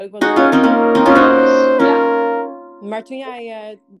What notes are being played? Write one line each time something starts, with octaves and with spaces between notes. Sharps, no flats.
D#4 F#4 G#4
C#4 F4
C4 D#4 A#4
A#3 C#4
C4 D#4
C#4 F4
D#4 F#4 C5
C#4 F4 A#4